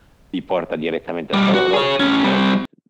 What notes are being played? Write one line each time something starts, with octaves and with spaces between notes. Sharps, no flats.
B1 G3
F#4
G#4 C#5
A2 C#4
G3 C4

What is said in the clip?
vi porta direttamente al loro, loro sito e ci,